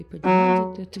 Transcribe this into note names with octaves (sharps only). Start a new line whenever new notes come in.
F#3